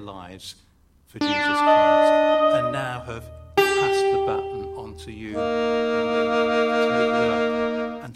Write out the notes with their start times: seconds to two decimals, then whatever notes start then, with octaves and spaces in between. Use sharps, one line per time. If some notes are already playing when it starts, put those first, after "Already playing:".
1.21 D4
1.67 D#5
3.57 G4
5.32 A#3 D#4